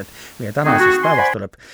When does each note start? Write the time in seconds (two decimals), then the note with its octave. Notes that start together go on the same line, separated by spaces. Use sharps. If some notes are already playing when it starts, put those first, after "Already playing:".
0.64 D3 A3 C4 D#4 F#4 G#4
0.79 F#4
1.03 G#5 C6
1.17 C5 D5 F#5 G#5 B5